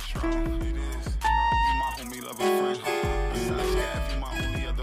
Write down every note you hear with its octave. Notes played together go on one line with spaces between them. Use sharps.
E4
A5 A#5
G3 G#3 E4 F#4 B4
F4 G4 G#4 D5 F#5 A5
A1 F#2 A#2
E2 G2 F#3 D6
E4 A4 D5 D#5
E4 G#5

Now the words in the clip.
strong. It is. You my homie, love a friend. Besides Scav, you my only other